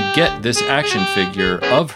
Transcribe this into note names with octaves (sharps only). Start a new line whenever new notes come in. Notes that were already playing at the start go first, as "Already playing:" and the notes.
Already playing: G4
G#4
G#4
F#4
G4
G#4
B3 C#4 G#4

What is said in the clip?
get this action figure of